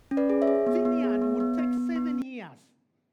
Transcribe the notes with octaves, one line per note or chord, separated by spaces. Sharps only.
C#4
B4 D5
G#4
C#5 E5
G#4
B3
B3
G#4
B3
B3
B3
B3
B3